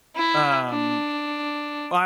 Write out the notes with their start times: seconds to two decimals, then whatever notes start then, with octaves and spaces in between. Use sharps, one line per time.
0.16 E4
0.69 D4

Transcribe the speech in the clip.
Um, I